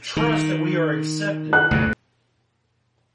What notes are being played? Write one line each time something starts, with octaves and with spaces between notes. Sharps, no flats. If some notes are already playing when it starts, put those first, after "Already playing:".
D#3
F#6
D2 G2 B2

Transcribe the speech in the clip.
trust that we are accepted.